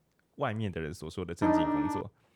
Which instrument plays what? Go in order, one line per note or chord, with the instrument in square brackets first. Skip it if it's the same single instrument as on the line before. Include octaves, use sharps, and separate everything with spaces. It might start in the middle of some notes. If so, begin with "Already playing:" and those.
[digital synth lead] D4 [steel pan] D#4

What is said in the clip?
外面的人所说的正经工作。